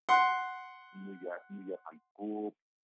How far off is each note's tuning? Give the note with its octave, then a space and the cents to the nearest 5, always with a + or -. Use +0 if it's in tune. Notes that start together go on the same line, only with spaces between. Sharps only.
F#5 +0 C6 +0